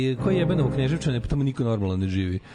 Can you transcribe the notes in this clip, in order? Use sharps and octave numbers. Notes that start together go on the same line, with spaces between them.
C2 C3 D#3 G#3 C4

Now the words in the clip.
koji jebe novo knježevčane, pa tamo niko normalno ne živi.